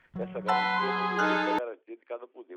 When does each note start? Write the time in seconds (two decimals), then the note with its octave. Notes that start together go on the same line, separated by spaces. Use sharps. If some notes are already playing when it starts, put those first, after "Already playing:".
0.16 F#3
0.48 B4 F#5 A5 C6 E6
0.83 G#4
1.19 D#4 A4 F6 F#6